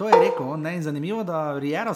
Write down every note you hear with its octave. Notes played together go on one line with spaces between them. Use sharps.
F3 A#4 B4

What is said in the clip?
to je rekel. Ne? In zanimivo, da Rijera